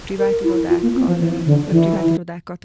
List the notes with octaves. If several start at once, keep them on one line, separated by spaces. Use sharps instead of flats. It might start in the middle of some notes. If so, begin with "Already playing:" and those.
A#4
E4
F4
A#3
C4
F3
E3
D3
E3